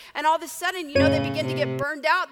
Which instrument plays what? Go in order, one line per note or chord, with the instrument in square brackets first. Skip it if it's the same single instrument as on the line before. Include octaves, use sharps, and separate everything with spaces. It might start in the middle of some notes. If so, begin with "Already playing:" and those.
[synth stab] F#2 C#5 D#7 [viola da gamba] A2 C#3
[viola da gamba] C3